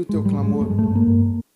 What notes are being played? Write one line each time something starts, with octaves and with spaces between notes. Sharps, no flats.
G#3
G#2
G3
G#2
G#3
G2 A3
G#3
G2 A3
A#3
G2